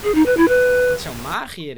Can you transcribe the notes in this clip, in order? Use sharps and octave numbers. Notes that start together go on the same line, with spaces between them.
G#4
D#4
B4
E4
B4